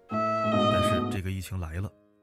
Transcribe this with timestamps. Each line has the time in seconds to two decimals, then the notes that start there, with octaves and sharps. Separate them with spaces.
0.11 A2 E5
0.44 A2
0.52 G#2 B2 D#5
0.85 A2
0.94 B2